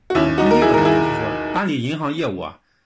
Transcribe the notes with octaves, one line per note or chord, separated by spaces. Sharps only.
F#4
D#2 C#4 E4
D#4 F#4
D#2 A#4
E4 G#4
D#2 A#4
E4 G#4